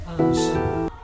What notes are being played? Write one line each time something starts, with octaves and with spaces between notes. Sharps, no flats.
E3 B3 E4 F#4
A4
G4
E3